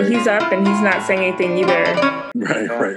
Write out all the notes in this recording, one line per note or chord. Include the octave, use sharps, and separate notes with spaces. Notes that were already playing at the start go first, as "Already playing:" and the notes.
Already playing: C#4
F3 F4
E4 F4
A2 F4
A2
A2
D4
F4
E3 G3 G4
A3 A4
E3 D5
C#4 C#5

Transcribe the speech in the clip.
Right. He's up and he's not saying anything either. Right, right.